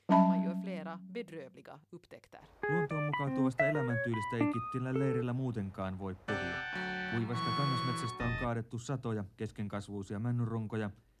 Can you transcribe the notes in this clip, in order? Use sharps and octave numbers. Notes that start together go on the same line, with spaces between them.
F#3 G3 C#4 E5 A5 B5
G#4
D5
B5
C4
E5
A#4
C#5
B5
D4
D#6
A4
C3 D5 F#5 G5 A5
D2 F#3
E3 C#6
F1 D#5 A5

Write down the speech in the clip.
Man gör flera bedrövliga upptäckter. Luontoon mukautuvasta elämäntyylistä ei Kittilän leirillä muutenkaan voi puhua. Kuivasta kangasmetsästä on kaadettu satoja keskenkasvuisia männynronkoja,